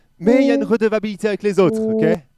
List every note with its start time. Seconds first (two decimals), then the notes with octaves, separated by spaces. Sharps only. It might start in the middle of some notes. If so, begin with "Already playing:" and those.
0.25 C#4
1.64 A3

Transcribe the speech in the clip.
mais il y a une redevabilité avec les autres, OK?